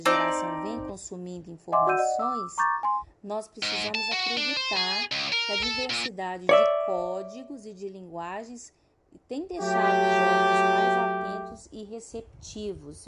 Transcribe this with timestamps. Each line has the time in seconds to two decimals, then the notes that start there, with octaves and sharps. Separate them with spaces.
0.05 C4 D#4 D5 A5
1.72 D#5 E5 F#5 G#5 C6 D6
1.87 F#4 D5 F#5 E6 G6 D#7
1.98 D5 D#5 F#5
2.19 D6 E6
2.58 A#5 C#6 D6 G6 A6
2.83 G#5 C6
3.63 G#2
3.95 A5
4.12 F#4
4.37 D4
4.57 C5
4.77 G#4
5.12 C#2
5.32 A#4
5.63 A4
5.90 A#2
6.49 C#5 D5 E5
9.60 F#3 A3 G4